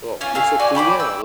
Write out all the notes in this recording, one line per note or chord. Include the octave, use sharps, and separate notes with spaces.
C#4 F4 G#5
A4 F5 G#5
F#4 G4 D5 G#5
G5 B5 C6 D6
E6